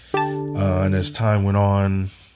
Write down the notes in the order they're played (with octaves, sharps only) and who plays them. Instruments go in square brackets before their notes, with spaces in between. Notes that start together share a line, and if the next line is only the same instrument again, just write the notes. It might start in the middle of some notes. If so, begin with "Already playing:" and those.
[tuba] D3 [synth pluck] G4 A5